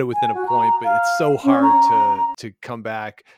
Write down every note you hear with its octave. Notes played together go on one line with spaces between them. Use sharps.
G#5
F#4
A#5
F5
C#4
A#5